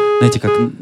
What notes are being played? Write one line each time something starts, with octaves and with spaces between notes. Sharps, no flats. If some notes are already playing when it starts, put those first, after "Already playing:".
Already playing: G#4
G#4